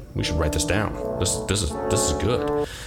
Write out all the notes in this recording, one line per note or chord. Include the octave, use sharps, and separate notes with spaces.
D#3 E3 D4
B1 A3
D2 F#3 A3 C#4 G#4
D3